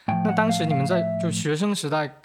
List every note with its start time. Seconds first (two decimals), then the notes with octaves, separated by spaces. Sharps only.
0.08 A2 F3 G5
0.29 F#5
0.40 E5
0.49 F5
0.71 F5
0.91 E5